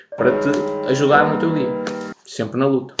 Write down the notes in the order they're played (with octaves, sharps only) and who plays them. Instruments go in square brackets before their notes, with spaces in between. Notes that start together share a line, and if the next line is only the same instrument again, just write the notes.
[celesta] D5
[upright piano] G2 D#3 G#3 [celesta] C#5
[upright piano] G2 D#3 G3 A#3 [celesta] B4
[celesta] B4